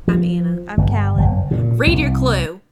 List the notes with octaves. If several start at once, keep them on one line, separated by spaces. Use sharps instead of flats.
F3
G1
F#1
A#2
C2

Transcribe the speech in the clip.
I'm Anna. I'm Callan. Read your clue.